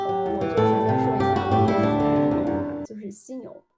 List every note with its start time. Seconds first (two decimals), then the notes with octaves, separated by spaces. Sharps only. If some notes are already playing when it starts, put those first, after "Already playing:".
Already playing: G4
0.09 F#3
0.26 E2
0.41 E3
0.57 A2 A4
0.73 G3
0.89 C3
1.04 D2
1.20 G2 G4
1.36 G2 F#4
1.51 A2 G4
1.68 G3 E4
1.83 D2 D4
2.00 D3
2.16 C3
2.31 E2
2.47 F#2